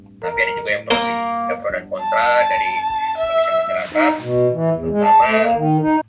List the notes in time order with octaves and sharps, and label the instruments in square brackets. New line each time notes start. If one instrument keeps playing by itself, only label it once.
[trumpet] A#4
[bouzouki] A#3 A#4
[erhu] A5
E5
[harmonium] D#4
B2
E3
E2
G#3
A5
A3
A#3
D#3
D#4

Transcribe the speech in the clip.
Tapi ada juga yang pro sih. Ada pro dan kontra dari lapisan masyarakat terutama